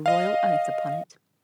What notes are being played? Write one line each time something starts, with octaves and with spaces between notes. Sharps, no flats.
D#5 F5